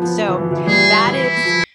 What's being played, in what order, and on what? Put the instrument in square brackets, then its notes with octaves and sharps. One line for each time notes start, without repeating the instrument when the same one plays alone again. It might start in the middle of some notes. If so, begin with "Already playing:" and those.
Already playing: [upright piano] F3 B3
E3
F3
E3
[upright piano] G3 [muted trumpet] G#4
[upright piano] E3 [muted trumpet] E4
[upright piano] F3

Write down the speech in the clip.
So that is.